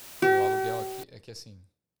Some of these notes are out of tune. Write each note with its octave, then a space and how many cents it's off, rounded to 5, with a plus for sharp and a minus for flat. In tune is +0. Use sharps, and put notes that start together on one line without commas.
G4 -45